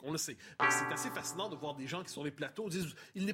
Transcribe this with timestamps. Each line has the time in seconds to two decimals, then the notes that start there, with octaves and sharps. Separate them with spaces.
0.60 B2 D3 C#4 G4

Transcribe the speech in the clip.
On le sait. Euh, c'est assez fascinant de voir des gens qui, sur les plateaux, disent il n'est